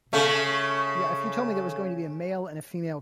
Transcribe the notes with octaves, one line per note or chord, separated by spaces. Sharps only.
C#3 A3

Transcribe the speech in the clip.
Oh yeah. yeah, if you told me there was going to be a male and a female